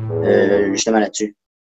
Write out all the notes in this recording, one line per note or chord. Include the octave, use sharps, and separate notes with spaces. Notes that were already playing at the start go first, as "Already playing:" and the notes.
Already playing: A2
E2
F#2
E2
A2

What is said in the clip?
euh, justement là-dessus.